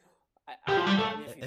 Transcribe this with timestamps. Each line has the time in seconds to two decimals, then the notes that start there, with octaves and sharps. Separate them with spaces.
0.68 G3
0.77 F3
0.86 G3
0.98 A3